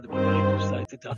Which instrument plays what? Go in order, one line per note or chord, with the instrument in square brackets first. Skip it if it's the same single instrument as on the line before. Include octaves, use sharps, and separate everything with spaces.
[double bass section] G2 [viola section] D#3 C4 C5